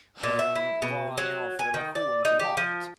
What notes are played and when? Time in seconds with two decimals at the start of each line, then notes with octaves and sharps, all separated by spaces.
0.23 A#2
0.39 E5
0.55 E4
0.82 B2
1.18 F#3
1.59 G#5
1.74 D#3
1.95 D5
2.25 D#4
2.39 G4
2.57 F3